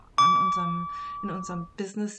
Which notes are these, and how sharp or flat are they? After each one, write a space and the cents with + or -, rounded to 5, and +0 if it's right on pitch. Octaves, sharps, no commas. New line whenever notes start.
D6 -30